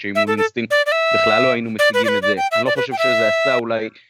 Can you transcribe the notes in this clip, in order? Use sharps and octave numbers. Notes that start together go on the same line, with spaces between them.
E5
A4
A4
D5
D5
E5
D5
B4
D5
B4
D5
G5
E5
D5
B4
G5
E5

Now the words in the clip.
שעם מולינסטין בכלל לא היינו משיגים את זה. אני לא חושב שזה עשה אולי